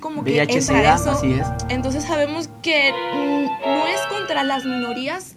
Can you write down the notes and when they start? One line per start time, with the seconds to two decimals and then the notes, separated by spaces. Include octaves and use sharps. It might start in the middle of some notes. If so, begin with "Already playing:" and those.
0.16 A2 A#3
0.68 D1 D5 D6
1.40 G5
2.86 F4 A#4 B4 B5 C6
3.21 A5
3.61 G#4 A#4 C#5 E5
3.91 C#5 E6 G6
4.30 F#6 A6
4.64 F#5 F6